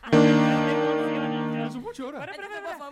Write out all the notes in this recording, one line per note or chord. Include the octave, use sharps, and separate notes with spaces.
D#3 A#3 D4